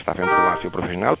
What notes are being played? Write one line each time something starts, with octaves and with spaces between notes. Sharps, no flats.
D#4 G4 A#4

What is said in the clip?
està fent formació professional,